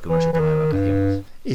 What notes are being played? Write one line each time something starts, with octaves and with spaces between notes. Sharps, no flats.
E3
E3
D#3
G2